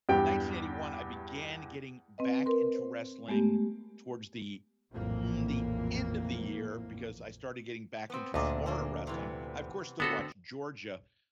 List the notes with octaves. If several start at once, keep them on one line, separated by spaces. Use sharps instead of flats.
E2 G2 G4 G5
C4 B4 D#5
A#4 B4 C6
C5
G#3 A3 B3 G4
A#1 F2 A2 E3 A#3
B3 C4
D2 A#2 D4 D#5
D3 A#3 D4
C3 E3 B3
D3 B3 C4 F#4 A4